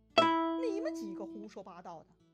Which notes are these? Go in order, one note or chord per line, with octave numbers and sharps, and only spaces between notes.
E4 E5